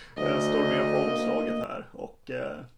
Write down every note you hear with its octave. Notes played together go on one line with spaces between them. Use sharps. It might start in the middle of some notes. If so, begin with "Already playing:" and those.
D2 D#5
A#3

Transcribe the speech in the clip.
eh, står med på omslaget här och eh,